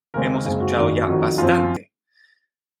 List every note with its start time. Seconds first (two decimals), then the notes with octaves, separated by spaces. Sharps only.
0.14 D#2 C#3 G#3 C4 A#4
0.44 F#1 F#2 C#3 G#3 C4 G#4
0.61 F#4
0.76 G#1 F#2 D#3 A#3 F#4
1.08 F2 D#3 F#3
1.38 F#2 F3 C4 F4